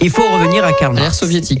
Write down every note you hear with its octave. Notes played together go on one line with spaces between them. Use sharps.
A4
C#5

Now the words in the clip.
il faut revenir à Karl À l'ère Marx. soviétique.